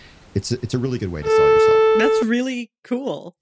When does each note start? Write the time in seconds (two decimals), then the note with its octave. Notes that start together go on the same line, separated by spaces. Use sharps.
1.24 A4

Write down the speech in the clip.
it's a, it's a really good way to sell yourself That's really cool.